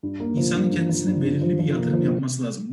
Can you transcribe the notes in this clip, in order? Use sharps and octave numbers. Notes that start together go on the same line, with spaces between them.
G2
A#3
F3
G2
G2
F3
G2
G2
F3
F3
A#3
F3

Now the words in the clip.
insanın kendisine belirli bir yatırım yapması lazım.